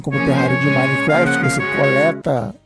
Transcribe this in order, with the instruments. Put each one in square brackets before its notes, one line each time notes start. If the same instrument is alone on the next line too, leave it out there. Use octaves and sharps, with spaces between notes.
[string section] C#3 F3 A#3 C#4 [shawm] C#5
[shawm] C5
C#5
[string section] A#2 G#3 C#4
[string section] C#3 F3 A#3 [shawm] F5
[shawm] F#5
F5
[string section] C#3 G#3 C#4 F#4 [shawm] C#5
[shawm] C#5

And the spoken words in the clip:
como o Terraria de Minecraft, que você coleta